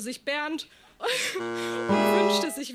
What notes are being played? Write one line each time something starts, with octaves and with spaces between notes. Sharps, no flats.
A#2
G3 G#3 G#4 E5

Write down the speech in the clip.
sich Bernd und wünschte sich